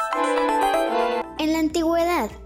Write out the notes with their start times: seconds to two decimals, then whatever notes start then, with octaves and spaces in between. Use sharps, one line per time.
0.12 D4 E4 B4 G#5
0.57 G#4 C#5 G5
0.88 A3 A#3 F4 B4 F5 A5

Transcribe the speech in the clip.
En la antigüedad,